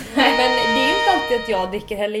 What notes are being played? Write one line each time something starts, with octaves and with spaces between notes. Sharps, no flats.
A#4 D#5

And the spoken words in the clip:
Men det är ju inte alltid att jag dricker heller.